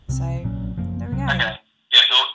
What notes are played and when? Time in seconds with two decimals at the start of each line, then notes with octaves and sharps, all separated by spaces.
0.09 C2 C3 F#3 C4
0.43 A#1 A#2 F#3 C#4
0.77 F#1 F#2 F3 A#3
1.12 C2 C3 F#3